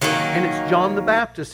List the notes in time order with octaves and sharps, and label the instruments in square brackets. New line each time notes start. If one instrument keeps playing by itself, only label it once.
[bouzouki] D#3 F#3 A#3 C#4